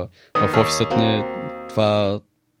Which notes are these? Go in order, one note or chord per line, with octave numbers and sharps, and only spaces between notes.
D#3 B3 D#6
D#2 C#5
A#3 C4 F#4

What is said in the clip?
в офисът ни. Това